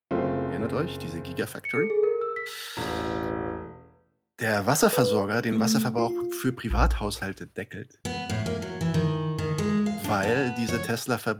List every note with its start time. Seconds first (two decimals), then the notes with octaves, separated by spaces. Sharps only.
0.11 F#1 A3 C4 F4 C5
1.65 C#7
1.77 A4
1.90 G#4
2.03 A#4
2.21 E6
2.36 B6
2.77 E1 A1
4.93 B4
5.52 A3
5.98 F4
6.70 A#1
8.05 B3
8.30 A2
8.46 A#3
8.62 F#3
8.81 E3
8.94 D#3
9.38 D#3
9.58 G#3
9.86 F5
10.04 D4
10.23 B3
10.69 C#5